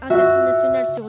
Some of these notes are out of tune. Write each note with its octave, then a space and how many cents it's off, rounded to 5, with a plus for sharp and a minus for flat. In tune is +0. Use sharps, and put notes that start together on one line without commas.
F#4 +0 E5 +0